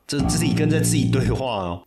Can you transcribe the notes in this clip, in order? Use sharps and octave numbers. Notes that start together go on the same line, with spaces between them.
A#1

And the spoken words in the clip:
这自己跟在自己对话哦。